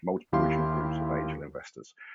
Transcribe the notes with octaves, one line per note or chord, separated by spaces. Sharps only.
D#2 E4 G4 F5 C6